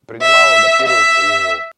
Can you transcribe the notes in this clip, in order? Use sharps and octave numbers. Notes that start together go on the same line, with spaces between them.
E5
E5